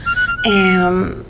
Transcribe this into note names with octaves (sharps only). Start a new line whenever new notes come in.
F6
F#6
F6
F#6
F6